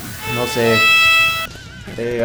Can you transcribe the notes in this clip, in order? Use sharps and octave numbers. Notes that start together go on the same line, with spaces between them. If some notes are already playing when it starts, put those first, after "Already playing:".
A4
E5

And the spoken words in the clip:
no sé. Eh,